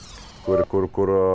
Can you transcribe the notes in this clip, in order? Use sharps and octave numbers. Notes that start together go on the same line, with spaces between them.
D5